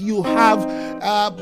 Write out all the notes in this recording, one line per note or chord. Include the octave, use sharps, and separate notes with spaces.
C4 D#4